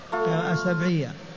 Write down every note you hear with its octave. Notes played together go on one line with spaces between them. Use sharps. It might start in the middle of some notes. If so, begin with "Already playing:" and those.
A3 F4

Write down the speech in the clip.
قراءة سبعية.